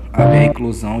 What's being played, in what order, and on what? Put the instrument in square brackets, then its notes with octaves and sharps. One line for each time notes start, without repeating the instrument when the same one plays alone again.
[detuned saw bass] C3 [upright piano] D4 F4
[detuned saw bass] D3